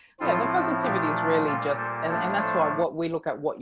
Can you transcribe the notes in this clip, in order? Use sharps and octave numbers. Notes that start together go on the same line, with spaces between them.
A2 F3 C4 E4 F4 A4
A#2 F3 A3 D4 G4
A#2 G3 A#3 F4 A4
A4 C5
A2 F3 A3 D4 A4 C5
A4 C5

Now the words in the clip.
yeah the positivity is really just and, and that's why what we look at what